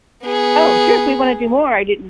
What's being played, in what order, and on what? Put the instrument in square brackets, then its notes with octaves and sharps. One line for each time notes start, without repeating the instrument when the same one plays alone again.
[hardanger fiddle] B3 G#4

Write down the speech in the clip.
Oh, sure. If we want to do more, I didn't.